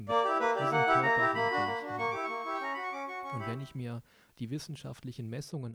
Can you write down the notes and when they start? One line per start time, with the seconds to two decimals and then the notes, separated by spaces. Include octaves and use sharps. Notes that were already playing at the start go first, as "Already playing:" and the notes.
0.09 A#3 D5
0.25 E4 G4
0.40 A#3 B4
0.55 E4 G4 D5
0.71 A#3 F#5
0.87 E4 G4
1.03 A#3 A#5
1.18 E4 G4
1.35 A#3 B5
1.51 D4 F#4
1.66 A#3
1.83 D4 F#4
1.98 A#3 C#6
2.11 E4 G4 D6
2.23 C#6
2.29 A#3
2.45 E4 G4
2.54 G5
2.61 C#4 A#5
2.74 F#4 B5
2.83 C#6
2.92 C#4 D6
3.08 F#4 C#6
3.24 C#4 C#6
3.39 E4 G4 B5